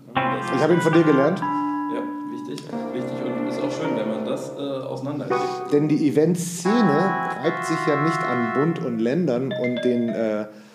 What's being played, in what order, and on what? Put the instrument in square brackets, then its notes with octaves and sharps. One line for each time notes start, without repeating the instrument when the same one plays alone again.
[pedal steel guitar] C4 C#4 E4 F4
F3 F4 G4
B4
F3 F4 G4
[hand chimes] D4 B5 G#6
[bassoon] C2 [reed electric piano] A#3 [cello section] D4
[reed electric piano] A#4
[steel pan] F#4 G4 B4 F#5 C#6 D#6
[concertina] C4 E4 F#4 G#5
F4 F#4 E5 C6 E6
[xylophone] D#5
C7
D5
E5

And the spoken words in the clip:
Ne? Das ich habe ihn von dir gelernt. Ja, wichtig, wichtig und ist auch schön, wenn man das äh, auseinanderkriegt. Denn die Eventszene reibt sich ja nicht an Bund und Ländern und den äh,